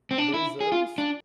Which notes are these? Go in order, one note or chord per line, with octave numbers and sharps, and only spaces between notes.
C4
D4
E4
G#4
F4
D4